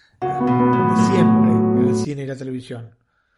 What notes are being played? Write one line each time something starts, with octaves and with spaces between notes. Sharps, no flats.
C#3 F#4
B3
B2
B3
A2
F#3
A2 F#3
F#3
F#3
F#4
B3